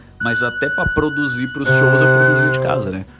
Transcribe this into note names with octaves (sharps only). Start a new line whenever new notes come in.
F#6
C3 C5 F#6